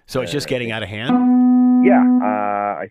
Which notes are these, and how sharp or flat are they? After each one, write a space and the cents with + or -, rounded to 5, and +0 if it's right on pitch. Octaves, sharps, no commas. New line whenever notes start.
B3 +20